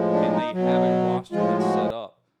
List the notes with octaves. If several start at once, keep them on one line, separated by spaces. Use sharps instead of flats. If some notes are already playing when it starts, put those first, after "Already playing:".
Already playing: A2 F3 G#3
D4
D#4
B2 F#3
A2 F3 G#3 F4
F#4